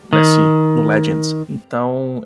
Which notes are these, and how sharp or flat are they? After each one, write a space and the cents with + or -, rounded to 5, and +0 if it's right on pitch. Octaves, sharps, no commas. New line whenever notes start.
D#3 +15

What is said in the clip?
nesse, no Legends. Então,